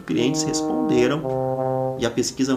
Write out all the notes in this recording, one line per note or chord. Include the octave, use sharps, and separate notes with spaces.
D#3
C3
C3